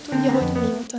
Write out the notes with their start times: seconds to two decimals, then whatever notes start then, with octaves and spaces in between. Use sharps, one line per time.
0.12 D3 C4
0.29 A#3
0.34 B3
0.41 F2
0.55 B3